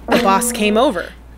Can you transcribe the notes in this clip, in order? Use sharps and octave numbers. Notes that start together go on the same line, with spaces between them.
A#3 B3